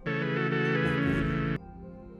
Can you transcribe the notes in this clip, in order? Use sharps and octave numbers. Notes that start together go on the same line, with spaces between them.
C#3 E3 A3 A4 C#5
G#4 B4
F#4 A4
F#4 A4
G#4 B4
C#4